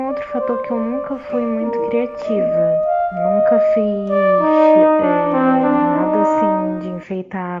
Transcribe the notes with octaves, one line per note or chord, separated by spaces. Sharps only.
D5
C5
D5
D5
A#4
D5
D#5
D#5
F5
D#5
D5
D#4
D4
C4
D4
D#4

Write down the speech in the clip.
outro fator que eu nunca fui muito criativa. Nunca fiz é, nada assim de enfeitar